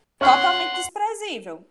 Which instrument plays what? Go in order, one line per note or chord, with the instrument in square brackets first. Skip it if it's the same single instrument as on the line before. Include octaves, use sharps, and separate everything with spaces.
[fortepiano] C#4 C#6 F6 [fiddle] F#5 C6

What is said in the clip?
totalmente desprezível.